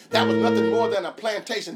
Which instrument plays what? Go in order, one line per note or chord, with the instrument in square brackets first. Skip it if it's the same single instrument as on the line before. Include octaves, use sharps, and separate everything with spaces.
[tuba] A2 [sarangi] A#4